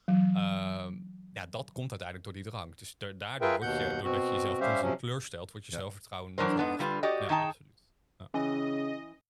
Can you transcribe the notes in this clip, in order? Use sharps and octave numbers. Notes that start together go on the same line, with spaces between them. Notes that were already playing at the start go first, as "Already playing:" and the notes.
E3 F#3
F4 G#4 A#4 B4 E5 G5
D#2 B2 F#5 G6
B2 C4 F#4
G3 C#4 G4 C5 E5 F5
C3 F3 F#3 C#4
E3 F#3 D4 A#4 C5
G#2 B3 D4
D3 G3 F4 B4
F#4 G4 D5 D#5
D#3 D#4 G#4 G5 A5
C#3 E3 C#4 D#5